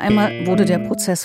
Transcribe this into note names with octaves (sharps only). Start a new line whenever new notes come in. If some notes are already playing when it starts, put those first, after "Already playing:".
A#2
G#3 E5